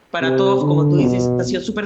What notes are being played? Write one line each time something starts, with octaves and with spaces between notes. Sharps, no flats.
C3
D3
B2